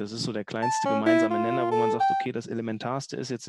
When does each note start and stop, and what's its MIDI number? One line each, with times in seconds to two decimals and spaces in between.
0.62 0.84 81
0.85 0.98 61
1.06 1.25 64
1.31 1.70 65
1.71 1.94 69
2.00 2.22 79